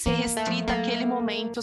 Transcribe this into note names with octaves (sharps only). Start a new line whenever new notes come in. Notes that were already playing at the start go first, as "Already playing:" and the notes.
E3 A#3
E3
A3
F3
F#3 A#3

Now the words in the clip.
ser restrita àquele momento